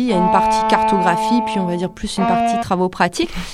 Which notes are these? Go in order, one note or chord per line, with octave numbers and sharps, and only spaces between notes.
A3
A#3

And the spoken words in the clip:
Il y a une partie cartographie, puis on va dire plus une partie travaux pratiques.